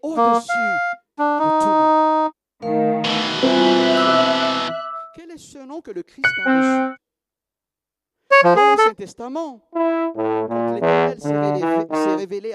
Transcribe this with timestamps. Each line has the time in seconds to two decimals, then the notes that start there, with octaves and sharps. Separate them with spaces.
0.17 A#3
0.49 F5
1.19 D4
1.39 D#4
2.62 D#3 A3 A#4 F5
3.04 B2 E3
3.43 G3 C4 F4 E5 G#5 F#6
3.97 D6 E6
6.24 F#6 C#7
6.46 C4
8.31 C#5
8.44 F3
8.56 G#4
8.78 A4
9.75 E4
10.16 A2
10.49 A#2
10.81 E2
11.24 D3
11.60 E3
11.91 D#3